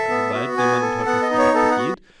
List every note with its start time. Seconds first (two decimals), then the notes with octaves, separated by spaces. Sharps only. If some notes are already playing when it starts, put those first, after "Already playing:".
Already playing: A4 E5
0.09 B3
0.34 F#4
0.58 B3 G#5
0.82 A4
1.06 B3 F#5
1.22 D#5
1.31 D#4
1.38 C#5
1.54 B3 A4
1.71 F#5
1.79 F#4